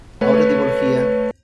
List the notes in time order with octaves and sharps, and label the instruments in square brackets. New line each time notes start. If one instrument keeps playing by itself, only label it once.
[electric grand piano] A3 B4 C#5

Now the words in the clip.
a otra tipología,